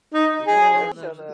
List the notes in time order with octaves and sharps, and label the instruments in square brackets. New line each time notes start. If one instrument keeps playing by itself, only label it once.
[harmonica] D#4
G#4